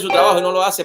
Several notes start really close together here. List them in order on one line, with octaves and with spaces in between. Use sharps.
G5 C#5 F#5 G#4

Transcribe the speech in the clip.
su trabajo y no lo hace